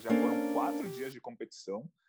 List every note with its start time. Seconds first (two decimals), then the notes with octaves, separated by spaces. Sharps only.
0.09 A#3 C#4 D4 A4 A#4 C5
0.86 G4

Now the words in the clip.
Já foram quatro dias de competição,